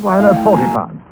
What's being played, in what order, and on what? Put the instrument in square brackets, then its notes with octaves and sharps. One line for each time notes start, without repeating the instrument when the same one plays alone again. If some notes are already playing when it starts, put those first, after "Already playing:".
[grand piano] E5
[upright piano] A2 [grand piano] F5
[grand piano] G5
[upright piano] F#3 A#3 [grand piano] G#5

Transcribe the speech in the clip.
Why not forty pounds?